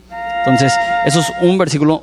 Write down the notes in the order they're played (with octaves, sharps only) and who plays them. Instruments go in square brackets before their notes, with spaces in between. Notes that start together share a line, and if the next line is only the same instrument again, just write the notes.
[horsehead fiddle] F5 A#5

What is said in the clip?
Entonces, eso es un versículo.